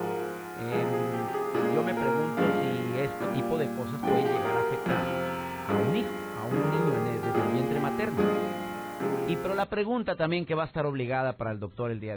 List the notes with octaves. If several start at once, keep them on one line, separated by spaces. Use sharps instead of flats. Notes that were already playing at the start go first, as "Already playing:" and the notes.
Already playing: G#2 F3 G#3 A#4
C3 F3 G#3 G#4
G#4
G4
G4
G#4
A#2 G#3 G#4
A#4
G2 F3 G#3 F5
A#2 G3
G#2 F3 G#3 G5
G4
G#4
A#4
F2 C3 F3
G2 F3 G#3
F2 D#3 G3 G#4
A#4
G#4
G#4
G4
G4
A#2 G#3 G#4
G4
G2 F3 G#3 G#4
C3 F3 G#3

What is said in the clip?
Em, yo me pregunto si este tipo de cosas pueden llegar a afectar a un hijo, a un niño desde el vientre materno. Y pero la pregunta también que va a estar obligada para el doctor el día